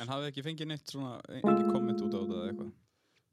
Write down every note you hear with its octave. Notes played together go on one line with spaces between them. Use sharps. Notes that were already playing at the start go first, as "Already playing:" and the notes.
G#3 A3 F4 E6